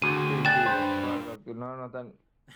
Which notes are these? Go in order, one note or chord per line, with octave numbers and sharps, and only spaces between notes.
D2 F#4 G#4 D#7
G#4 G5 F#6 A6 E7
D4 B4 C5